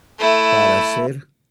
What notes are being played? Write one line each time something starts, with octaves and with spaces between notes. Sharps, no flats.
A3 E4